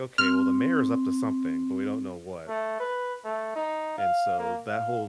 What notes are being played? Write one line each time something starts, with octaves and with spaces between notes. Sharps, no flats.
C4 F6
A3
B4
A3
D#4
F5
A#3
F5